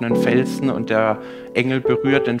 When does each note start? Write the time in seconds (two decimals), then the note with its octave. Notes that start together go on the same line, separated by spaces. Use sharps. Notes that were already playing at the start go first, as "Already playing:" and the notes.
0.10 D3 F#3 A3 C4 B4
1.85 A4
2.06 G4
2.13 A4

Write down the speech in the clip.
einen Felsen und der Engel berührt den